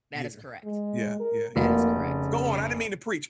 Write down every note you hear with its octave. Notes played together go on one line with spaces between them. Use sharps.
G#3
A#4
F1 A#3 F#4
C#3